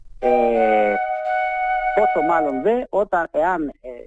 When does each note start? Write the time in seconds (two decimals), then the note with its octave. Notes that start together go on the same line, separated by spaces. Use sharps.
0.23 D#5 G5
0.54 D#5 F#5
1.25 F#5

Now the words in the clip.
Ε, πόσο μάλλον δε όταν εάν ε,